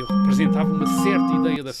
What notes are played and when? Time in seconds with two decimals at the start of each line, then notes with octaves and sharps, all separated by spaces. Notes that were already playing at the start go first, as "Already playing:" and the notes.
Already playing: D6
0.10 G3
0.28 G3
0.46 F3
0.63 F3
0.81 C4 D6
0.98 F3 C6
1.15 C4
1.33 F3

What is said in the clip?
Eu representava uma certa ideia da Sim.